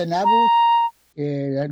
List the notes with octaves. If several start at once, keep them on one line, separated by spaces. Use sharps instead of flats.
A#5